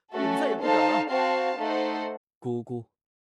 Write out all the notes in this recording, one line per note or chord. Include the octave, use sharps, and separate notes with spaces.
A3 C#4 F#4 A4
D#4 A4 C5 F5 A5
C4 F#4 C5 F5 A5
A3 D#4 A4 C5 F#5